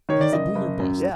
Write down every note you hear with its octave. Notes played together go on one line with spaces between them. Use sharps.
D#3 C#5
D5
F#1 D#5
F#1
F#2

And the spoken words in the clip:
He's a boomer bust Yeah.